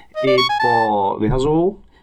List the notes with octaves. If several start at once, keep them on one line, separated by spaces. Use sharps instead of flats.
D#5
D5
C#6
G#5
A5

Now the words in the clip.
i po vyhazu